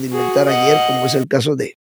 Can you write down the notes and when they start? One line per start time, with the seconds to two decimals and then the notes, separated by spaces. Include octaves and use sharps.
0.12 F#4 G#4
0.47 D#5 F#5